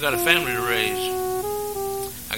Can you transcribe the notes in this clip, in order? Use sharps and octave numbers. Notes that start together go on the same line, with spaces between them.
F4
F#4
G#4
G4